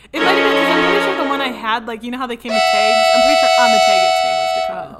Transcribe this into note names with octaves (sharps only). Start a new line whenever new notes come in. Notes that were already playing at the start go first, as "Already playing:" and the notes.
F3 C#4 A4 A#4 C#5 D#5
E5 F#5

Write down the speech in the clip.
It might have been because I'm pretty sure the one I had, like you know how they came with tags. I'm pretty sure on the tag its name was Dakota.